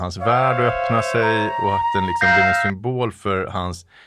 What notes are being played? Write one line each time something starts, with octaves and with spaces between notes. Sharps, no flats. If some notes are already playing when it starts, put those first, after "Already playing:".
C5 C#5 E5 F5
A#5
E5 F5 G6 A#6 C7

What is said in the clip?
hans värld att öppna sig och att den liksom blev en symbol för hans